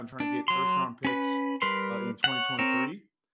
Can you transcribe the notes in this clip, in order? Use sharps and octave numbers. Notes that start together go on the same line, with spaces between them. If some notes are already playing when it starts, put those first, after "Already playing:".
D4
F#3 C6
C#4 B4
G3 A#4 B4 C6
C#5 F#5
C4 A#4 C#5